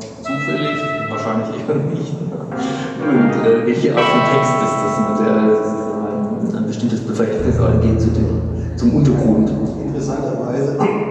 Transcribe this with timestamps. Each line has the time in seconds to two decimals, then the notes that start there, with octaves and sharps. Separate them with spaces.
0.24 E5
2.52 A#3 C4 F#4 G4 F5
2.99 A#4 B4 C#5 F5 G5
3.15 G#3 D#4 F4 A#4 F5 G5
3.29 D#4 G4 D#5
3.97 E5 G5 B5 C#6 E6
7.39 A#1 E2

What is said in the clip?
zufällig? Wahrscheinlich eher nicht. Und äh, welche Art von Text ist das, der sozusagen ein bestimmtes Verhältnis eingeht zu dem, zum Untergrund? Interessanterweise